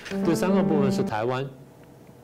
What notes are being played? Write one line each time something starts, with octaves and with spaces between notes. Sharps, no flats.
G3
A3
G3
G3